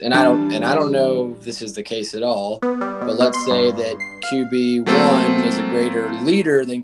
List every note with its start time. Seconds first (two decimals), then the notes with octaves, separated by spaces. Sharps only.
0.14 E3 G3 D4 B4 A5
2.62 B3
2.81 G3
3.01 B2
3.21 B2
3.34 C6
3.51 G2
4.00 C7
4.23 F5
4.86 F#3 A3 A#3 C4 A4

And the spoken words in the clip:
and I don't and I don't know if this is the case at all, but let's say that QB one is a greater leader than